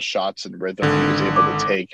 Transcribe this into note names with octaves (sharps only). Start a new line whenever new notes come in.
G#1 D3
D6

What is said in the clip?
shots and rhythm he was able to take,